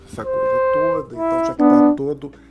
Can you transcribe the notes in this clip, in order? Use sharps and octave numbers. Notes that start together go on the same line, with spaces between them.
C5
E4
B3 D4